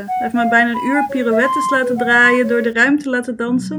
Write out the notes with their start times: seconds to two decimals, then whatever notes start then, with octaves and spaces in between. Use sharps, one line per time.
0.08 F#5
0.36 F5
0.74 B5
0.95 G#5
1.10 C#5
1.31 E5
1.43 C6
1.83 B4
1.97 F#5
2.23 C6
2.44 C#5